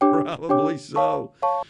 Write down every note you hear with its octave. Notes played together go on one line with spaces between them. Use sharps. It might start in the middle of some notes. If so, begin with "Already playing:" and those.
D4 G4 C#5 G5 D6
D4 G4 C#5 G5 D6
C#5 F5 A5 C#6
C#5 F5 A5 C#6